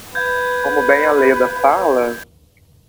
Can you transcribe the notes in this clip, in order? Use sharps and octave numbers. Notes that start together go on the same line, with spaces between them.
B4 G6 G#6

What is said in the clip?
como bem a Leda fala,